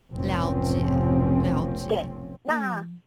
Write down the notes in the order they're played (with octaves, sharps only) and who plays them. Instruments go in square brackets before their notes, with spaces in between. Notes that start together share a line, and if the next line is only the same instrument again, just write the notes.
[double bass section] F1 B1 G#2 F3 C4 C#4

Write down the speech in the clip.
了解了解。对，那